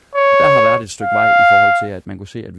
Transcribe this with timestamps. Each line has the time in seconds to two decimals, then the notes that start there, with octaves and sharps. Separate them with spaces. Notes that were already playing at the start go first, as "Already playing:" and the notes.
0.16 C#5
1.03 F5